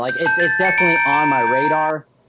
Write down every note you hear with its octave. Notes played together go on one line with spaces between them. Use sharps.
G6
A5 G6
A6
G6
A5 C#7
A#5 D7
G6
A#5
A#5
G6
A#5